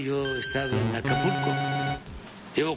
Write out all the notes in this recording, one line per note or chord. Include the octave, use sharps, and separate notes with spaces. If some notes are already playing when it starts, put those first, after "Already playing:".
G6
A2
C#3 F#5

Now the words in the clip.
yo estado en Acapulco. Llevo